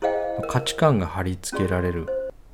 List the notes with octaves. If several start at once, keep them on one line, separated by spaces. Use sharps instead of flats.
E4 G#4 C5 D#5 F5 G5
A#4
C#4 F4 G#4 D5 C6
C5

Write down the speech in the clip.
価値観が貼り付けられる